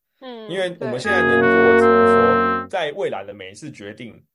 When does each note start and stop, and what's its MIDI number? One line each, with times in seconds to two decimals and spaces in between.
1.06 2.64 42
1.06 2.64 58
1.06 1.41 68
1.42 1.77 66
1.81 2.60 60